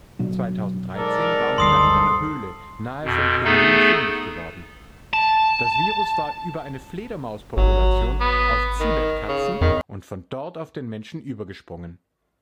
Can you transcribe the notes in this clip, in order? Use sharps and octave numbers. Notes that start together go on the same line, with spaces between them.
B2 F#3 D4
G#2 A4 A#4 D5
F#1 D2 G3 C6 D#6 C7
F2 B2
A3 B3 D#4 G#4 A4
A5
G#1 F#3
B3
D#3
C#3
F2 D#3